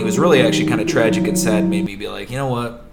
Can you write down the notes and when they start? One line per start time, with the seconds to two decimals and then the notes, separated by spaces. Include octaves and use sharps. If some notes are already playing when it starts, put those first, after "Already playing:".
Already playing: F#3 G#3
0.15 F3 G3
0.33 D#3
0.51 D#3
0.69 E3
0.87 D#3 F3
1.05 E3 F#3
1.24 F#3
1.35 F3
1.46 E3 F#3